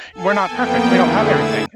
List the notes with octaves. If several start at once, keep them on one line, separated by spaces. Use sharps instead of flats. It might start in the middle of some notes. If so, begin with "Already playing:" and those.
A4 G#5
F2 A#3 B3 G5
D3 A3 E4 G#4
E6 G#6 A6 E7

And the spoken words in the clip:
We're not perfect. We don't have everything.